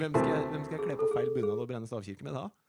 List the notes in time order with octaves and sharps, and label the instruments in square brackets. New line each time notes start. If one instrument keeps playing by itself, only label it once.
[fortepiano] D2 C3 E3 A3 C4 [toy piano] A#4
[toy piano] G#4
A4
G#4
G#4